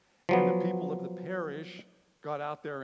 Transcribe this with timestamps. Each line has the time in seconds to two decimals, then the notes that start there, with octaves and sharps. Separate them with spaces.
0.29 F3 F#3 B3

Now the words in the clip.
and the people of the parish got out there